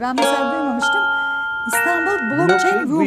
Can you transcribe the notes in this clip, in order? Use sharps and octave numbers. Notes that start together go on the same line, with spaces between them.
A#3 C#4
A5 F6 G7
A#3 F#6 A#6 E7
F#5 F6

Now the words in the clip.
Ben mesela duymamıştım. İstanbul Blockchain, Blockchain Woman.